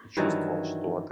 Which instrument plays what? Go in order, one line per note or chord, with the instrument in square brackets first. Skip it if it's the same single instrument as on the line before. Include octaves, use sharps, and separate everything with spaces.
[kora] G2 D#3 E3 F#3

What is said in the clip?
и чувствовал, что от